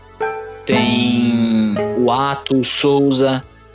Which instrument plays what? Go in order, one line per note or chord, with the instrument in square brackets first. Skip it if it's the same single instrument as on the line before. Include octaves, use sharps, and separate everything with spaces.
[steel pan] A4 G5
[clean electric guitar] A2 F#4 [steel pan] G#3 E5 A5
[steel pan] G#4 D#5